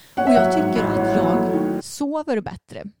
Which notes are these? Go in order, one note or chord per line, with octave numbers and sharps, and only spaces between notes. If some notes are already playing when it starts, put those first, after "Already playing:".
C#4 F#5
E5
F#3 F#5
G#2
A1
C#4
F#3
A3
D#3